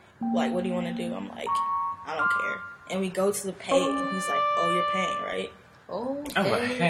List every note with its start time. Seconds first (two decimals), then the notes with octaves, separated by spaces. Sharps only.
0.21 A#3 G5
1.47 A#5 C#6
2.19 C6 D6 F6
3.71 C#4 D5